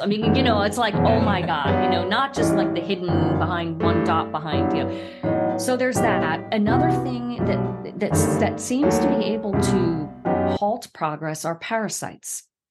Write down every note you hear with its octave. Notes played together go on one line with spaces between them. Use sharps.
F#1 E2 D#3 A3
F#1 E2 B2 F#3
G2 F#3 B3
A1 A2 E3 G3 D#4
G1 F#2 D#3
G2 E3 A3
G2 F#3 B3 E4
A2 F#3 B3 D#4
B1 A2 G3 D#4 G4
C2 C3 E3 B3 F#4
B1 B2 G3
G1 G2 D#3 A3
D#2 D#3 F#3 A3
C2 B2 G3
F#2 F#3 B3 D#4 G4